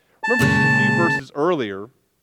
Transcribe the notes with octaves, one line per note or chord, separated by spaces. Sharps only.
A5
A#2 C#3 G#3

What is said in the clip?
Remember just a few verses earlier,